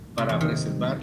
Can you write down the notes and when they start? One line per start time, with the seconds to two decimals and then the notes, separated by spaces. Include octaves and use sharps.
0.18 C3
0.29 E2
0.41 D#3